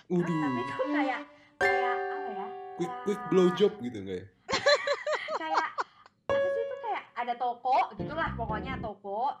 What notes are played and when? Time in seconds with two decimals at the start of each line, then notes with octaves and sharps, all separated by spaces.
0.19 C#5 B5
0.79 D4
1.61 G4 C#5 F#5 G5 G6 A6 C7
6.29 C#5
8.00 A2 D3 F3
8.11 A1
8.27 C2
8.49 D#2 D#3 F#3
8.66 D1 C2 F2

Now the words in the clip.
terus tapi tuh kayak kayak apa ya? Quick kayak- quick blow job gitu enggak ya? kayak apa sih itu kayak ada toko gitulah pokoknya toko.